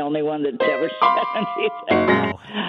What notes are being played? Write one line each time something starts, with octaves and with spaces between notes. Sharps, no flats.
C5 D#5 B6
F5 B5 C6 D6
F#1 D#4 F#4 F#5 C7
F#2 G#3 A#6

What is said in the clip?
only one that's ever said anything. Oh,